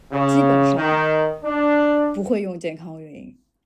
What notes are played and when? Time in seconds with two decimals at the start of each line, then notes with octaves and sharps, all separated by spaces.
0.11 C#3
0.75 D#3
1.43 D4